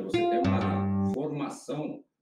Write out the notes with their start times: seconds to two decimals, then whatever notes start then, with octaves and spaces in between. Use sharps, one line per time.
0.14 F4
0.44 G2
0.61 G2